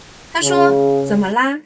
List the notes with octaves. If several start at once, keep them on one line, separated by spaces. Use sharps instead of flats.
C#3